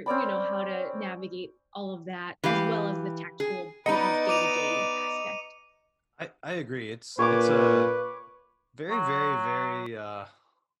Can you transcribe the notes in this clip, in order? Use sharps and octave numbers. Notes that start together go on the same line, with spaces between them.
C4 C#4 D5 B5
E3 G4 F5
G#4
B3 D#4 B4 D5 D#5 A#5 C#7
D6 D#7 F7
A#2 B4 C#5 D6
F#3